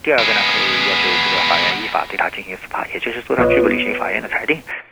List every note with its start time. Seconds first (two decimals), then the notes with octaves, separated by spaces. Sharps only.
0.19 G#3 B3
3.38 B1 B3 F4 B4 C#5 D#5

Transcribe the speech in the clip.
第二个呢，可以要求这个法院依法对他进行司法，也就是说他拒不履行法院的裁定、